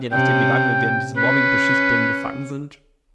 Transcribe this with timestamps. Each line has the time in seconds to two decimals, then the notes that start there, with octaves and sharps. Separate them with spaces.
0.12 C3 C#4 G5
1.17 C#4 B4